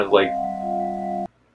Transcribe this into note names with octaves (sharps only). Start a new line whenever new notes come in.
C4 D#5 F5
G3
E5 F#5
G3
F4 D#5 F5
G3
G3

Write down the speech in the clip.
of like